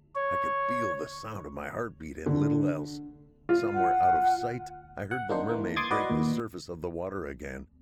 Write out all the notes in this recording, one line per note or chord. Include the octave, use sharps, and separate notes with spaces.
C#5
D3
F4
F#5
F#5
A#3 D4 D#4 C5
E3 A#3
C6 D6 D#6 G#6 A6
F#4 B4 D5 D#5
D#2 A#2